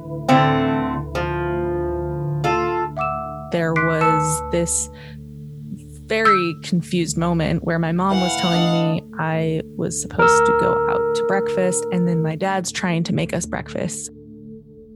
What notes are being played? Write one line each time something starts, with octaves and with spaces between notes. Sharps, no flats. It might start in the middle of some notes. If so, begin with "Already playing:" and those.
D3 A3 C4
F3
F4 A4
E5 F#5 D6 E6 E7
C6 D6 F#6 B6 C7 D7
B4 A5 E6 C#7 E7
E6 G6
E3 F5 F#5
D4 D#5
A#4 E6